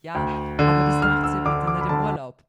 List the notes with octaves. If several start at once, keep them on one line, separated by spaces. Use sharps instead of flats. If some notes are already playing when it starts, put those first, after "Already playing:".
D2 G5
D3
D3 F6
E6
D3 D6
D6
B5
D3 A5